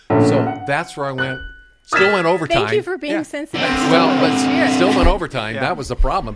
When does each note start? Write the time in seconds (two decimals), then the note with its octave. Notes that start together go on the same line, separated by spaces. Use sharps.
0.10 A#1 D3 A3 C#4
0.46 F#5
1.18 F#6
1.93 D#6 F6 G#6 A6 B6 E7
3.55 D3 C4